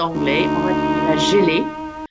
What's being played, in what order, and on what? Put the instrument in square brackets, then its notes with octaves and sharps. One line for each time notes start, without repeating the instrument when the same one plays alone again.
[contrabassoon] D2 [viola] D#4